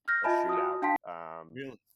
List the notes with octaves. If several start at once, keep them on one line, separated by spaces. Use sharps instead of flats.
F6 G6 A#6
F4 D#5 E5 G#5 A5 B5
F#4 D#6
D4 F5 G5 A5 C6 B6